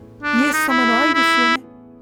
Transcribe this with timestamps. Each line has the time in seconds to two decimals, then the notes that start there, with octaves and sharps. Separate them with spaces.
0.23 D4
0.53 D#4
0.69 E4
1.14 E4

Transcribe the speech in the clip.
イエス様の愛ですよね。